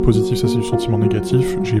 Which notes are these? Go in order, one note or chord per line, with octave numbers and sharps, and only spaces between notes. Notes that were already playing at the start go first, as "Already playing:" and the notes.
Already playing: F#3 A#3
F#3
A#3
F4
F#3
F#3
F#3